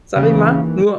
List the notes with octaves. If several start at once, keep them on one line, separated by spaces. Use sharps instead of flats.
D#2 C#3 E3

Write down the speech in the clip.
sag ich mal, nur